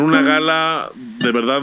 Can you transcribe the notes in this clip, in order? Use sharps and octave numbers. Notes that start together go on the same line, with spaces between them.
C#4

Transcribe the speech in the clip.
una gala de verdad